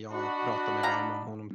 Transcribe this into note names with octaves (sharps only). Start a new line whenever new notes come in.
D4 F#4 D#5 B5
D3 F5 A#5